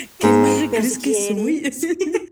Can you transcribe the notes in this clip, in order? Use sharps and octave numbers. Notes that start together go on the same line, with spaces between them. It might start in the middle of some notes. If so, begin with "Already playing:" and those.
G#2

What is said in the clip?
¿Qué madre Pero crees si que soy?